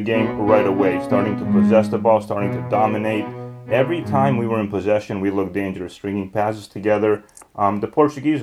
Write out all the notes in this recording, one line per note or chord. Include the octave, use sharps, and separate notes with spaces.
B2 B3
B2 B3
C#3 C#4
B2 B3
G#2 G#3
B2 B3
B2 B3
B2 B3
B2 B3
G#2 G#3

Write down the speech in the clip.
game right away, starting to possess the ball, starting to dominate. Every time we were in possession, we looked dangerous, stringing passes together. Um, the Portuguese